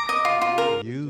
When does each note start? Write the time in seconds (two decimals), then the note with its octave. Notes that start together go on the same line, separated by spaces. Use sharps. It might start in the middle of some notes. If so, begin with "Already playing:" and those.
Already playing: A#5 D6
0.09 D#5
0.25 F4
0.41 F4
0.58 A#4